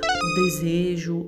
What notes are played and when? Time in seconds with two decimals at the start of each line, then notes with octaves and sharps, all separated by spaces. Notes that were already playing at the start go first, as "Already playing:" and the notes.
0.03 E5
0.09 F#5
0.15 F5
0.21 D#6